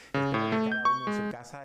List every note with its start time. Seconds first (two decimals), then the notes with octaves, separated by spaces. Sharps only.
0.14 C#3
0.34 A2
0.52 A3
0.72 G6
0.85 C#6
1.07 G#3